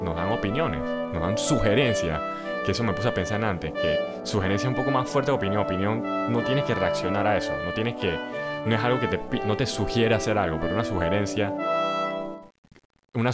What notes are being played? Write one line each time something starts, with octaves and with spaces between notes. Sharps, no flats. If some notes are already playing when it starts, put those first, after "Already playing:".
Already playing: G2 E3 A3 D4
D5
E2 B2 B3 E5
D5
A2 E3 B3 D4 D5
E5
G2 E3 G3 E4 D5
E5
B1 B2 B3 D5
D5
A1 G2 D3 B3 D4
B1 A2 G3 B3 E4 D5
B2 A3 D4 D5
D5
E2 D3 B3 D4 B4
E5
A2 G3 D4
E5
D2 D3 G3 E4 D5
D5
A2 A3 D4 E5
D5
B2 A3 D4
B4
D2 D3 A3 D4 D5
A4
B1 A2 A3
G4
B1 A2 E3 B3 E4 G4
B2 B3 E4
D5
A1 G2 G3 D4 E5
G2 E3 A3 E4 E5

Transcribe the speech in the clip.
nos dan opiniones, nos dan sugerencias. Que eso me puse a pensar en antes, que sugerencia es un poco más fuerte de opinión. Opinión no tienes que reaccionar a eso, no tienes que... No es algo que te, no te sugiere hacer algo, pero una sugerencia... Una